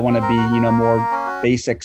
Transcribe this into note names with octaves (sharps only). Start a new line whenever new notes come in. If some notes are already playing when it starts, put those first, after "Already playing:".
C4
A#4
F#4
A#4
A#3
A#4
A#3
C#4
F#4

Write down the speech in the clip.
want to be, you know, more basic